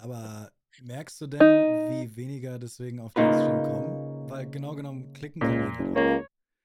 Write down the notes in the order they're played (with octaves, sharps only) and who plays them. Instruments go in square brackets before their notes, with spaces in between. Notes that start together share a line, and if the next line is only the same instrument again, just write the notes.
[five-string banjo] D#4
[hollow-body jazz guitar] C#3 A#3 D#4 F4 B4
[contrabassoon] C#2 [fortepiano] A#2
[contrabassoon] F#1
[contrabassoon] C#2 [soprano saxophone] A#3 [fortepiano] C#5